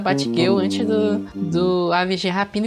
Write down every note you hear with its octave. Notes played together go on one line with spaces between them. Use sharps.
C#3
A#2
B2
A#2
G2
G2
E2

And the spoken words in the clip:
Batgirl antes do, do AVG Rapina.